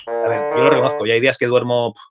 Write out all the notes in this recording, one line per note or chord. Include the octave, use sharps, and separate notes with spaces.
A#2
D3
D#3
D3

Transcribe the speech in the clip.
a ver, yo lo reconozco, ya hay días que duermo